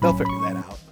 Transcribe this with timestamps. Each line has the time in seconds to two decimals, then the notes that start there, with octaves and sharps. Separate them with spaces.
0.02 A2 F#3 C#4 B5
0.25 B5
0.29 C#6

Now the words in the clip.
They'll figure that out.